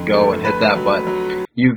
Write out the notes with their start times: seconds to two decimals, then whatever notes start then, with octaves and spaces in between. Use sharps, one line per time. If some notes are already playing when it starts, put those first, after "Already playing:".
Already playing: F2 D3
0.13 A3
0.44 A3 B4
0.75 F#3
1.07 F#3